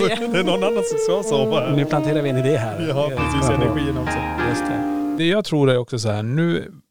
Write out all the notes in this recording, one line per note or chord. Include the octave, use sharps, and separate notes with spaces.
A#3
A#4
A4
A3
D#3
D#4
E4
D#2 D6 E7
C4 G#4 A#4 D#5
D4 F4 G4 G#4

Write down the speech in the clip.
som- det är någon annan som ska sova här. nu planterar vi en idé här. Ja, Eh, precis. Energin också. Just det. Det jag tror är också så här, nu